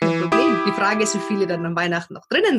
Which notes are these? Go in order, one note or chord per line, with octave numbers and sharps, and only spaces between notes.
E3
E4 G4 D6 D#6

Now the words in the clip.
kein Problem. Die Frage ist, wie viele dann am Weihnachten noch drinnen